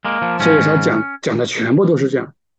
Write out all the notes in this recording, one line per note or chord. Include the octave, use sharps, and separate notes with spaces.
G#3 A#3
F3
G#2 C#4
G#2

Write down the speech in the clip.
所以说讲讲的全部都是讲